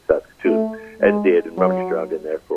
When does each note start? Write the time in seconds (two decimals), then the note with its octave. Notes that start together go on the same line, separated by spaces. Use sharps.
0.45 A3
1.01 G#3
1.57 F#3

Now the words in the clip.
Saskatoon, and did, and rummaged around in there for